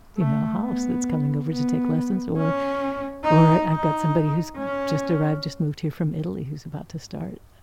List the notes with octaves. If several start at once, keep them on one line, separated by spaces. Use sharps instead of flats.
A3
B3
B3
C#4
D#4
D#4
C#4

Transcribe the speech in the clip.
you know, house that's coming over to take lessons, or or I've got somebody who's just arrived, just moved here from Italy, who's about to start.